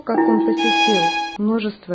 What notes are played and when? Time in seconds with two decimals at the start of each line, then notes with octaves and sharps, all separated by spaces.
0.14 D4 E4
0.60 G#5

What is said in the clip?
как он посетил множество